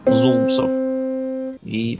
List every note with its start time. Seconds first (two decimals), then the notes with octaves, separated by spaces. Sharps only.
0.07 C4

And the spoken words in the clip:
зулусов и